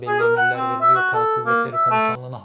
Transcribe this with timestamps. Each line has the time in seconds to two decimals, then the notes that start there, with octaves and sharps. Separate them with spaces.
0.07 G#4
0.20 A#4
0.37 F#5
0.55 C4
0.81 E5
0.95 F#4
1.14 A4
1.46 A#3
1.73 E5
1.90 A3